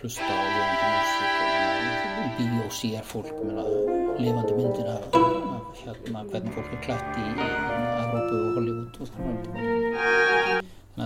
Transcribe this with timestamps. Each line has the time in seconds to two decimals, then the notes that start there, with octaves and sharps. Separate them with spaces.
0.16 D4 E4 G4 G5
3.23 D#3
3.40 A2
3.64 G#2
3.87 F4
4.08 D2
4.26 A4
4.43 G#2
4.63 G3
5.13 E4 B4
6.45 D2
6.90 G4
7.38 C3 A#4 D#5 F#5 F#6
7.68 D5 F5
8.15 F3 F4 E6
9.13 A2 F3
9.53 A#3 A#4
9.95 F#4 A#4 G5 G#5 D#6 F6